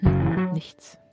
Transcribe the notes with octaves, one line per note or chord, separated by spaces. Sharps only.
F#1 F#2 C#3 F#3
E3
F#3